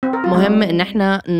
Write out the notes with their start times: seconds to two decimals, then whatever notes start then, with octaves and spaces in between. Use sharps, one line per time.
0.03 C4
0.13 A#4
0.24 F4
0.34 G#3
0.45 G3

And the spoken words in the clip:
مهم إن إحنا